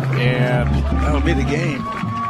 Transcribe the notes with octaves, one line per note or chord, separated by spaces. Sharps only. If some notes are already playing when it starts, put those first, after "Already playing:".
Already playing: C3
C#3 A#3
G3
C#2 G#3
C#2 C4
C#4
C#3 C4
A#3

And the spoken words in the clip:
And that'll be the game.